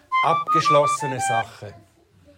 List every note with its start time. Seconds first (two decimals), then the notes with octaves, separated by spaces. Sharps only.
0.12 C6
0.30 D6
0.47 D#6
0.65 D6
0.83 D6
1.00 A5
1.17 G5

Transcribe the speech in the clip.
Abgeschlossene Sache.